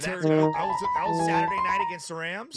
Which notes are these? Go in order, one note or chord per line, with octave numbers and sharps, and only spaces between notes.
D#3
A#5
G#5
A5
B5
A#5
B5
A#5
E3 A5
G#5
A5
B5
C6
B5
A#5